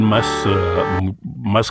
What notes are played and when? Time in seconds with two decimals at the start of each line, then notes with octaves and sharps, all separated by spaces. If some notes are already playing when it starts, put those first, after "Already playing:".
Already playing: D2 D3 F#3
0.13 G4 A4
0.43 G#4 A#4
0.73 D2 D3 F#3 G4 A4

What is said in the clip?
más, ah, más